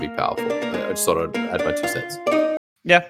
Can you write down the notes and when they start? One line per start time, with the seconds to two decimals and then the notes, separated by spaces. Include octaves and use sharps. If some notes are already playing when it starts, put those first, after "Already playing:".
Already playing: A#3 A#4
0.37 A#3 A#4
0.50 D4 D5
0.62 A#3 A#4
0.74 G#3 G#4
1.34 A#3 A#4
1.59 D4 D5
1.83 F4 F5
2.27 D5
2.31 D#4 D#5